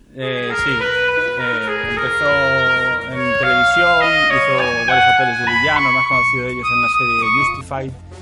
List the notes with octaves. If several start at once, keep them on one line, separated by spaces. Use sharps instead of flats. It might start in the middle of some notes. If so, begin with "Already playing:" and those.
G#4
A#4
B4
B4
A#4
G#4
A#4
C#5
F5
F5
D#5
C#5
G#5
F#5
G#5
B5
C#6
C#6
D#6
D#6
C#6